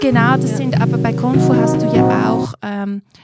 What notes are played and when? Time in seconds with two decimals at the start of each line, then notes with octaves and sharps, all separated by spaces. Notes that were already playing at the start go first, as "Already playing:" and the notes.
Already playing: G#4
0.12 C3 D#3 F#3
0.73 C3 D#3 F#3
1.34 C3 D#3 F#3 D#4 F#4
1.54 D#4
1.74 D#4
1.95 A#2 F#3 C4 D#4 F#4